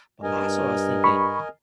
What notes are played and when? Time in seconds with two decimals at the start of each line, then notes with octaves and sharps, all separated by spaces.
0.23 G2 A#4 D#5 G#5
1.04 B5 C#6